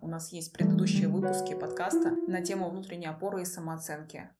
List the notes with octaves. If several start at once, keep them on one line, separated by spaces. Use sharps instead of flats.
E3 G3 A3
D3 G3
F#4 B4 C#5 F#5
E4 F4